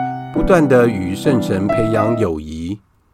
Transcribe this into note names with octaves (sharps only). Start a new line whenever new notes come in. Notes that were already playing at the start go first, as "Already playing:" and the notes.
Already playing: C3 F#5
E3 G3 B3 D4
C3
E3 G3 B3 D4
D#3 E5
D#5
E5